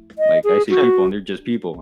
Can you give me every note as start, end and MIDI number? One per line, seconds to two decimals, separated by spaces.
0.19 0.39 75
0.44 0.62 68
0.70 1.06 66